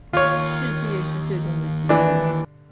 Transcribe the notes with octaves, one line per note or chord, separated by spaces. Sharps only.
D#2 F4 C#5
E3 D4